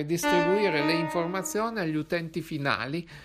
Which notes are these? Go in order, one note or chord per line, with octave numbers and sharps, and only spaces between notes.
D4
D#4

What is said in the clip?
e distribuire le informazioni agli utenti finali,